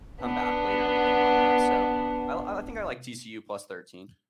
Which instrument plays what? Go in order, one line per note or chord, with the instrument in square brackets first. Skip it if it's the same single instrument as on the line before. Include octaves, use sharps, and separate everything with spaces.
[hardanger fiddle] B3 D4